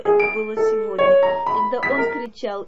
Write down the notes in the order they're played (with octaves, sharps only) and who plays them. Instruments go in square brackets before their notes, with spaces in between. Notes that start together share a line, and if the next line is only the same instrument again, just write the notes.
[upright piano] G#4
D7
A4
C#5
A#5
B5
B6
A#4